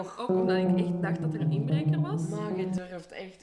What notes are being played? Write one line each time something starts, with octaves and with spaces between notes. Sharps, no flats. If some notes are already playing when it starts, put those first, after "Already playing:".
F#3
F#3
F3
E3
D#3
C#3
D#3
D3
E3
F#3